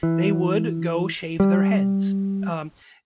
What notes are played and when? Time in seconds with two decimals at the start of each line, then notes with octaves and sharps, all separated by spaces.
0.03 E3
1.40 G3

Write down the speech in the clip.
They would go shave their heads. Um,